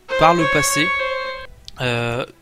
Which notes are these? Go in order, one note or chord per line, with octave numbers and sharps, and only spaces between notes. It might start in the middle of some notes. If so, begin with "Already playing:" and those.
C5
C#5
C#5
C5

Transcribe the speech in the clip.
par le passé, euh,